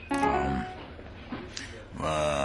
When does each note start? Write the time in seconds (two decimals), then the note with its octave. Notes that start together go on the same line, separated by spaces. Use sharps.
0.11 C#4
0.22 G#4
0.34 F#4